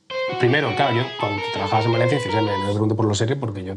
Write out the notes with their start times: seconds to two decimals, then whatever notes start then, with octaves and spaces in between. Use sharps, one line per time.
0.11 C5
0.29 F#4
0.48 G4
0.66 F#4
0.84 E4
1.02 G#4
1.21 A4
1.38 A#4
1.56 A4
1.74 A#4
1.93 C5
2.11 B4
2.29 A#4
2.47 B4